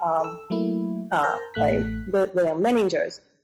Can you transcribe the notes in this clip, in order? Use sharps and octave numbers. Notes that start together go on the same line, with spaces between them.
A4 E6
F#3 A3 A#3 E4
A#4 C5 A5 A#5 G6
A1 A3 F#6 B6